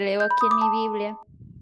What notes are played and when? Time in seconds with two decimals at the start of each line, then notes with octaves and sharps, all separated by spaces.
0.20 G6
0.31 B5
0.41 D#6
0.51 D6
0.61 A5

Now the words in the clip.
leo aquí en mi Biblia